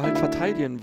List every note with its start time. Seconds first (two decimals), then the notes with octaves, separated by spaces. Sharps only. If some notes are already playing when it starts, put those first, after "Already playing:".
0.03 D3 A3 D4 E4 F#4
0.15 E4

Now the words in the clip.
halt verteidigen,